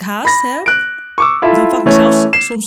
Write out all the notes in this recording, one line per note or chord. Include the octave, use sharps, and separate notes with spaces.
B5 A#6
F#6 D7
C#6 D6 E6
E4 F4 A4 E5
E3 A3 C#4
C7 E7